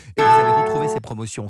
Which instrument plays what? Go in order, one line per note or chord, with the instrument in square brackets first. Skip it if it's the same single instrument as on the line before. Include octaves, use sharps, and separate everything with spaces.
[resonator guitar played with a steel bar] A2 F#3 A3 A4